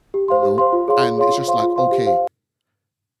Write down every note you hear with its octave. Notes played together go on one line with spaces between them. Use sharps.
G4
C5 F5 C6
G4
C5 F5 C6
F4
G#4 C#5 F5 C6
F4
G#4 C#5 F5 C6
F4
C5 F5 C6
F4
C5 F5 C6
G4
C5 F5